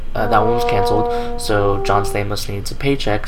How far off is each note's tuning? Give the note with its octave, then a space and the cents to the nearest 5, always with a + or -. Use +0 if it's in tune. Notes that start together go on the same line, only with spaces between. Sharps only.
A#3 +45
G4 -5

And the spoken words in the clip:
Uh, that one was canceled, so John Stamos needs a paycheck.